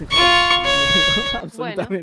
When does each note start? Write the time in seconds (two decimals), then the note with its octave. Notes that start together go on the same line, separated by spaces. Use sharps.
0.12 F4 C#6
0.65 C#5